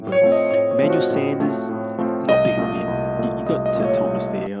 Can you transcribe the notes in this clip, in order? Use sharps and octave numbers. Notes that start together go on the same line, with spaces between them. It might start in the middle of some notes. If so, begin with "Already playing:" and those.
Already playing: A2
C#5
F3 A3 C4
D#5
A2 C#5
C#5
F3 A3 C4
F#4
A2
F3 A3 C4
A2
F3 A3 C4
C2 D#5
A#2 A3
C2
A#2 A3
C2 D#5
D#5
A#2 A3
C#5
C2